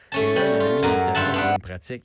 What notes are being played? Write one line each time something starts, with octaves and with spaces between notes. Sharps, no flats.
A3 C#4 A5
G3
F4
F#2 A#4
G2 F4 E5 F#5 A5
B3 D4 F#5